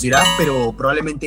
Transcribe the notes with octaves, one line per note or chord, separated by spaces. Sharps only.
C#5 A#5 B5 D#6